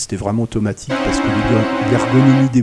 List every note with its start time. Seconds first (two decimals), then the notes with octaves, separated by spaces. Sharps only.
0.89 C4 C#4 D#4 E4 C5 F#5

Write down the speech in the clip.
c'était vraiment automatique parce que l'ergonomie des